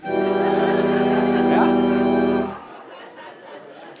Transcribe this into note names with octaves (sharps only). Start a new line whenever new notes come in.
E2 B2 E3 G3 G5